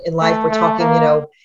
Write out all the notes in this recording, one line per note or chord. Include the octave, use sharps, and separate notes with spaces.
A3
A3
A#3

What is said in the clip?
in life. We're talking, you know,